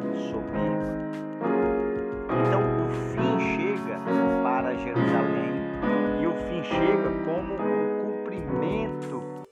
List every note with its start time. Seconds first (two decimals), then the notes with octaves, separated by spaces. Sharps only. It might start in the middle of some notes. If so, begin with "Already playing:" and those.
Already playing: C#3 F3 G#3 B3 E4
0.52 D#3 G#3 C4 D#4
1.40 F#3 A#3 C#4 F4 G#4
2.29 B2 G3 C4 E4 G#4
3.17 C#3 F#3 A3
4.05 F#3 A#3 C#4
4.94 C#3 F3 G#3
5.82 G#3 B3 D4
6.70 E3 G3 C4 D#4 G4
7.59 G#3 B3 D#4 G#4
8.47 D3 F#3 B3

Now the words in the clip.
soberba. Então o fim chega para Jerusalém e o fim chega como o cumprimento